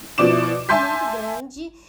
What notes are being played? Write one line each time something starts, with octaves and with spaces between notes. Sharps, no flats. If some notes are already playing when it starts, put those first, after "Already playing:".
B2 F3 D5 D6 E7
E5 G#5 A5 C6 G6 B6